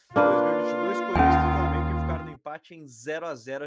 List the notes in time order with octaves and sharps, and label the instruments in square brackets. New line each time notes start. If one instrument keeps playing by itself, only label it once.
[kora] A#3 D4 B4 [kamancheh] F4
[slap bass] D#2 [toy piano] C#4 G#5